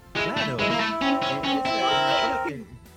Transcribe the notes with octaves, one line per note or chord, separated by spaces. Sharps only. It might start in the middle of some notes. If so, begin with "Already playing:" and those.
G#3 E4
A3
G#3 E4
A#3
A3
C4 C#4
C#4
C4 C#4
E4
A#4